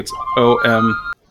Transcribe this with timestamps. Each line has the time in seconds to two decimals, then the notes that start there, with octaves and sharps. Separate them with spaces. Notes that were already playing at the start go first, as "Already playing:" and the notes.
0.10 C6
0.20 D6
0.26 C6
0.42 D6
0.58 F6
0.73 D#6
0.90 F6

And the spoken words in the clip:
it's O M